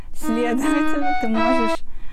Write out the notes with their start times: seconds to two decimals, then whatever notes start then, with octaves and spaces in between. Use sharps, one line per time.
0.23 D#4
0.62 D#4
1.02 F#5
1.35 E4 E5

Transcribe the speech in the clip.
Следовательно, ты можешь